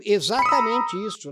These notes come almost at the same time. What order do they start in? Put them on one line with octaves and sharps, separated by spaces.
B5 C#7 D#6 E6 A#5